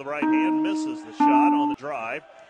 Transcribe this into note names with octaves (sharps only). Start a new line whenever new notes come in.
D#4
D4